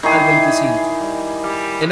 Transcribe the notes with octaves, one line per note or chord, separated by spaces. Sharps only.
D#3 E3 G#4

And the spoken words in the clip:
al 25. En